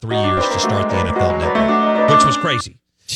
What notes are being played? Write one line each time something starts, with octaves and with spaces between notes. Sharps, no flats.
D#4 F#4
D4
C4 B4 D5
A#3
A3 F#4
G#3
A#3 B4 D5
A#3
G#3 F#4
F#3
F#3 B4 D5
A3
D4 F#4
D#4
D#4 B4 D5
D4
C#4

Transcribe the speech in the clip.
three years to start the NFL Network, which was crazy.